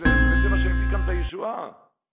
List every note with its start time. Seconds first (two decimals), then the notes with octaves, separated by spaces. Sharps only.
0.05 A#1 C4 G#6